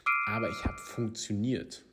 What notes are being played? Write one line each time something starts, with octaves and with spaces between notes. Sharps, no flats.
D6 E6 F6 C7 D7 D#7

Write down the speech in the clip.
Aber ich habe funktioniert.